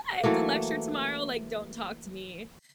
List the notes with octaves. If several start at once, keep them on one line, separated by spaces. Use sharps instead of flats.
E3 F#3 A3 A#3